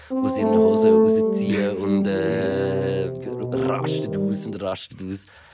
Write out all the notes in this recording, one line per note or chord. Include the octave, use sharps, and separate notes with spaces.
C4
A3
A3
G3
G3
E3
C3
B2
C3
D#3
G3